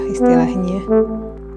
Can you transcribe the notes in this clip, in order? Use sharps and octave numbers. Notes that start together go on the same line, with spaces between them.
B3
A3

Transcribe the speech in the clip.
istilahnya?